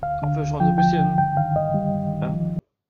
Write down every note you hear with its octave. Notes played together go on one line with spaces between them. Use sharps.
D2 F5
D3
D2
F3 G5
D2 G5
D3
G2 G5
D#3 F5
G2 D#5
G3
G2
D#3
F3